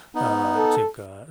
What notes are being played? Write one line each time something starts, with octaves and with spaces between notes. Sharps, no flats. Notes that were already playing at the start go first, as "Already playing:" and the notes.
B3 D#4
A4